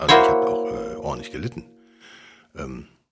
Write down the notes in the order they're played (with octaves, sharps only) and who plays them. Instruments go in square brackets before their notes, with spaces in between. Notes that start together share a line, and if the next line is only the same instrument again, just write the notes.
[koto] A#3 E4 F#4 C5 C#5